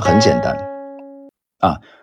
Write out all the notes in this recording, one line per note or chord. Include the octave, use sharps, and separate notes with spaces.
C#4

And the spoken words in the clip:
很简单啊，